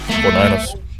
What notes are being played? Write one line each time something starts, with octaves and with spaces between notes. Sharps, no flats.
A3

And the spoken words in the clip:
Fort Niners